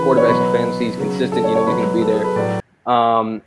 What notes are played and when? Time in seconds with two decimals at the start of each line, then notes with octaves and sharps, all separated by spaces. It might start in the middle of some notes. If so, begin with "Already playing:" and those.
Already playing: C#3 E3 B4
0.17 C#5
0.28 B2 F#3 B4
0.98 C#3 F#3
1.32 A4
1.44 C#5
1.55 C#5
1.66 B2 F#3 B4
2.02 A4
2.13 G#4
2.24 B4
2.36 A2 F#3 D5